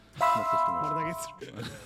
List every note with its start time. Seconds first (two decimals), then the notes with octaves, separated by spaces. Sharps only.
0.21 E5 F5 B5 C6 E6